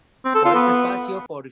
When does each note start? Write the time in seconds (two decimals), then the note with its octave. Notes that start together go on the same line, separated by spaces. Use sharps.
0.25 C4
0.35 A4
0.45 F4
0.55 B3